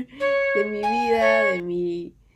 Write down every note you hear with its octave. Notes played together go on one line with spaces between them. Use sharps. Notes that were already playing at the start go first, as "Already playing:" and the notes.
C#5
G#5
C#5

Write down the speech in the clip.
de mi vida, de mi,